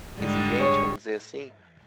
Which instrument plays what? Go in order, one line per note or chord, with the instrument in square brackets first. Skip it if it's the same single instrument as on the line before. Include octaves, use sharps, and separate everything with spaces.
[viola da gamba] G#2 D3 G3
[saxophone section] G#4 C#5